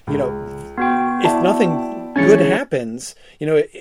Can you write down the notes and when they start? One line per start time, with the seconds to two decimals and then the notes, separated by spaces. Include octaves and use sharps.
0.07 C#2
0.78 B3 F#4 G5
1.24 E4 D5 A5
2.16 E3 G#3 C#4 G#6 A6 C#7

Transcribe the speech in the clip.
You know, if nothing good happens, you know,